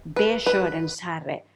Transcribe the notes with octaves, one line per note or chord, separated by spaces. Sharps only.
B4
B4